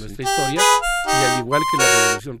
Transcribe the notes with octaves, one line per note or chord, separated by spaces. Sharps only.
G4
G#4 B4 B5
F5
D#4 G4
C6
F#4 A#4 C#5